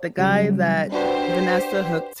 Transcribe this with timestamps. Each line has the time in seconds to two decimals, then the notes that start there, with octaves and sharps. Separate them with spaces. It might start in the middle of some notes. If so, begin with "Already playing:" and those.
0.17 C#3 F#3 G3
0.92 D4 F#4 G4 B4 C5